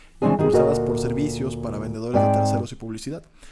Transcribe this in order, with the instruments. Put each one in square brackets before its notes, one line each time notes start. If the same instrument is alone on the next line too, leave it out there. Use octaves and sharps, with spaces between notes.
[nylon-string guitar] C#3 E3 G#3 C4 D4 G#4
D#3 G#4
D2 A#2 F#4 A#4 D#5
G#2 C4 D5 G5